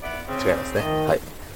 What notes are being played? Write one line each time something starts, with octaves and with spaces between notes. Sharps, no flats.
B3 E4 D5
C#3 C4
D#3 F3 A3 D#5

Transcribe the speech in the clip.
違いますね。はい。